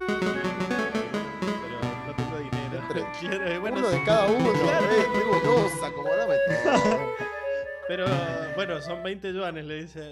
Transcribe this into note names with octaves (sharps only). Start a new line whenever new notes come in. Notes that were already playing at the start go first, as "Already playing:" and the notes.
Already playing: F#4
G#3
F#3
G#3
C#4
F#3 D4
F#3
B3 C#4
A3
D4
A3
G#3 E4
F#3
G#3
B2 D4
B2 D4
B2 D4
E4
D4
C#4
C#4
D4
E4
C#3 F#4
E3 G#4
A3 A4
E3
F#3 B4
D3
E3
G#3
B3
A3
G#3
E3
D3
E3
C#5
C#5
D5
A4
B4
A4
G#4
D5
C#5
D5
C#5
D5
B2
C#3
E5